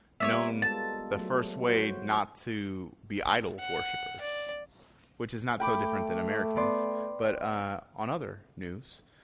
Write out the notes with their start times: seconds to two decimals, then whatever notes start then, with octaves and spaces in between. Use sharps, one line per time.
0.20 G3 A#3 B3 C#5 D5 E5
0.62 G#3 F4 A4 A5
1.14 F#3 A3
1.63 F#4 C5 C#5
3.59 F#5
4.21 D5
5.60 A3 G5 B5 D6
6.56 B3 D5 C6